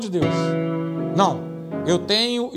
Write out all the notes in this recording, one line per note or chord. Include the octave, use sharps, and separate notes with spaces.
C#3 E3 F#3 C#4 E4
C#3 F#3 A#3 E4
F#2 C#3 G#3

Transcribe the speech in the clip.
de Deus. Não. Eu tenho